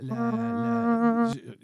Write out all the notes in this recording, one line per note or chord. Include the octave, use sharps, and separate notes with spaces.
A3
A#3
A3
A#3